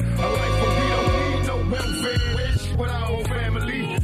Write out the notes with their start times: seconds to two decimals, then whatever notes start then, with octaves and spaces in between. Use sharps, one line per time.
0.16 E4 F#4 C5 C#5 D6
1.72 F6 F#6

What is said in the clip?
A life where we don't need no welfare wish with our whole family.